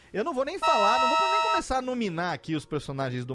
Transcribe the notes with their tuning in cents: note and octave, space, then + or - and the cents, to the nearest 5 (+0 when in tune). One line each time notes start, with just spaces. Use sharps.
E5 -25 A#5 +0 E6 -15